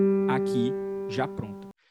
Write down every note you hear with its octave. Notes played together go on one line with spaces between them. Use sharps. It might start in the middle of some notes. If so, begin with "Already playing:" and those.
Already playing: G3